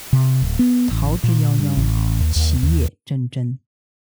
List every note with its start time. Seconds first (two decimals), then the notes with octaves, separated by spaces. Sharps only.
0.13 C3
0.42 D1
0.59 B3
0.91 A1
1.23 A#2
1.59 G2
1.77 A1
2.20 D#2
2.36 D#2
2.63 D#2